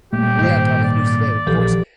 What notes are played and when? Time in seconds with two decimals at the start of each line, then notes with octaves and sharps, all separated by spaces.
0.13 A#2 G3 A3 G4
0.39 G#2 D#3 C5
0.84 D5
1.47 A#1 E3 F3 G4 A4